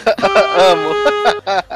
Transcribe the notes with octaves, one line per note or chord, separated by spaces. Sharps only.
G4
G#4
G#4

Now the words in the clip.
Amo.